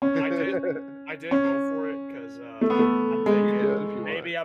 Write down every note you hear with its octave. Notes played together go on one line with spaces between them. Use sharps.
C#4
C#4
A3
B3
A3
G#3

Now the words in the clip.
I did- I did roll for it because um, I'm thinking do if you maybe want.